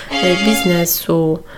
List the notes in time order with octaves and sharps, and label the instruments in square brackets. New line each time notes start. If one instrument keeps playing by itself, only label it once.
[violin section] C#4 G#4 F5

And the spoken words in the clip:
y, biznesu,